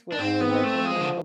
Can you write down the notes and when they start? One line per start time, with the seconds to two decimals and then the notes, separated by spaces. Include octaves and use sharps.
0.12 D4
0.19 G#2 C4
0.41 B3
0.48 C4
0.64 A3
0.78 F3
0.85 G#3
1.01 D3